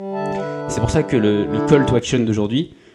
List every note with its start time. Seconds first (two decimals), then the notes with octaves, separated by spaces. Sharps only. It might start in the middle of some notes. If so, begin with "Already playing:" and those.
Already playing: G3
0.12 D3 E5 A5
0.35 D3 B4 E5
0.58 D4
0.80 G3
1.02 D3
1.24 D3 E4
1.46 D4 E4 A4
1.69 G3 E4 A4